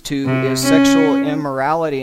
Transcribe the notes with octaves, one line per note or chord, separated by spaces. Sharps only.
C3
C#4